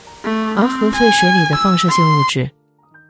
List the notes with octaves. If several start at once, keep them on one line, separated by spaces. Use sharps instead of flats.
A3
C4
G#5
E6
C6